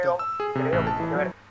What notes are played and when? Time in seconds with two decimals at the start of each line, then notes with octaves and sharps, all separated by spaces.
0.19 E6
0.40 G#4
0.55 C3
0.72 A1
0.87 A5
1.00 E3
1.15 F#3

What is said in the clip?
Creo, creo que tiene que ver.